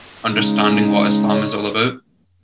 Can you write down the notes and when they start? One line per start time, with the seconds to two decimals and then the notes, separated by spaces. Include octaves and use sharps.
0.26 C#3 G#3 D#4
0.59 G#4
1.25 C#5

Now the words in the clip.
understanding what Islam is all about.